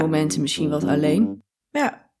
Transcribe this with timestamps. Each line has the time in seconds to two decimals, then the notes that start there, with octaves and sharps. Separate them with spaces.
0.01 F2
0.09 F#2
0.57 F2
0.81 F#2
1.04 F#2
1.20 G2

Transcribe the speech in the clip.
momenten misschien wat alleen. Ja.